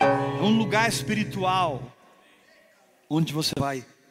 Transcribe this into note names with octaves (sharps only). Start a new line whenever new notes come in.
B1 C#3 G5